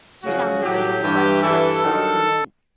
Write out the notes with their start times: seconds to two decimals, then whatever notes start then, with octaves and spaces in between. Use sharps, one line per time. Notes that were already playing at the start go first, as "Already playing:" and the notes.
0.22 F#2 C#3 F3 F#4
0.63 A2 F#3 G4
1.02 G2 E3
1.43 G2 E3 A4
1.83 G2 D#3 F#3